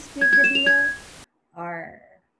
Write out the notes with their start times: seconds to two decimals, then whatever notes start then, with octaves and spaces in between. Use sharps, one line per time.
0.21 G#6
0.33 G#6
0.44 E7
0.55 F7
0.66 G#6